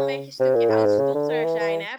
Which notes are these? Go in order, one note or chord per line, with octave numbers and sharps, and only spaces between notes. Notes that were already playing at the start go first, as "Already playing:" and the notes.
Already playing: C#3
C3
A#2
A2
G#2
C#3
D3
D#3
E3
E3